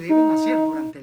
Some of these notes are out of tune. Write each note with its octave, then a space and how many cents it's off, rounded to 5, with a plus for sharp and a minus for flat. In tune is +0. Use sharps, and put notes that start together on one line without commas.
D#4 +15